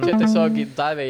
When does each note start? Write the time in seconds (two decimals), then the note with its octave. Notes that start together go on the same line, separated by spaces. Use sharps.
0.02 F4
0.13 A3
0.23 A3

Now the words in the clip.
Tai čia tiesiog davė